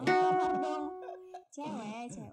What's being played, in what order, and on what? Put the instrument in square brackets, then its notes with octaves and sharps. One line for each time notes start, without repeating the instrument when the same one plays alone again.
[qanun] F#4